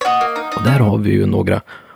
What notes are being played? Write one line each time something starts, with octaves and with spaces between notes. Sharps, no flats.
C#5
F#4 D#5
A#3
D#4
D#4
C#4